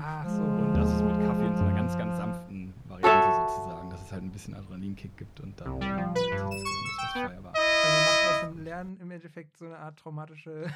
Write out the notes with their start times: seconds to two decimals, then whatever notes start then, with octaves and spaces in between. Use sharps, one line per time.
0.24 F3 G#3
0.74 D#2
1.61 F#2
3.03 F#4 A4 C#5 E5
5.65 C2
5.81 G3
5.97 F3
6.15 B4
6.31 G2
6.51 E7
6.65 C#6
6.85 E6
6.98 G5
7.15 B3
7.56 E4 D#5